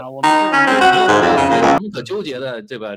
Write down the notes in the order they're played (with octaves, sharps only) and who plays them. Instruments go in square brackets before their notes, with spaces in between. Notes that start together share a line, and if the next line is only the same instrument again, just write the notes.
[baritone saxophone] D#4
C#4
C4
F#4
F#4
G#2
F2
C#3
A#2
C#2